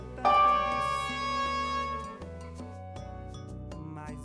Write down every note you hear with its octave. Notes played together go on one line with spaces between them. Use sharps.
C#5 D5 G5